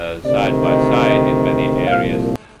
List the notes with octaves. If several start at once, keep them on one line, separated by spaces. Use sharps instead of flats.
D2 C3 D#3 D5
D#5
D#5
C2 A#2 F3 F5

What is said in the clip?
side by side in many areas.